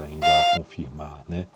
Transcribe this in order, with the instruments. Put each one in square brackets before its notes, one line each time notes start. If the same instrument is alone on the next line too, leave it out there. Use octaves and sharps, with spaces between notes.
[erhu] F5